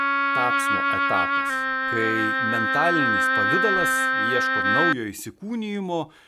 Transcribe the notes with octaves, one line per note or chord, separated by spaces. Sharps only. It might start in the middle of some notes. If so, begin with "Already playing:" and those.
Already playing: C#4
C4
C4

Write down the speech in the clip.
tapsmo etapas, kai mentalinis pavydalas ieško naujo įsikūnyjimo,